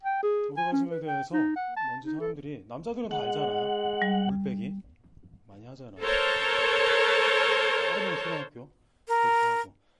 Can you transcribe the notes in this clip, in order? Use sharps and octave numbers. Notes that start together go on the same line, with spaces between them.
G5
G#4
G#5
C#4
B4
G5
D#4
F#5
A5
D#4
A4
G#3 F#5
G3
A4 A#4 C5 C#5 A5
A#4